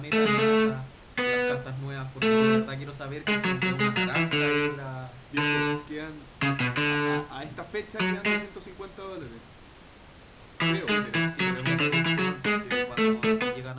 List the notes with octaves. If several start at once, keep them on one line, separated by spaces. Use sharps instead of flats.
A3
G#3
A3
B3
A3
G#3
F#3
F#3
G#3
F#3
E3
D3
D3
C#3
B2
D3
F#3
G#3
E3
G#3
E3
F#3
E3
D3
E3
E3
F#3
G#3
B3
A3
A3
B3